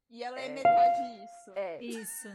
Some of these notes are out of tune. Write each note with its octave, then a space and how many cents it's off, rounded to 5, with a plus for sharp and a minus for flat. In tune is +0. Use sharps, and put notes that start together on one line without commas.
F5 -5